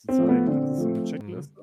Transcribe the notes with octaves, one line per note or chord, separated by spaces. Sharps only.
C4
F3 A3
B3
D3 C4
F3 A3